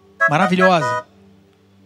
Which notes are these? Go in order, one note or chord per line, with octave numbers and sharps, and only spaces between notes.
C#5 E5
D#5 F#5
C#5 E5
B4 D#5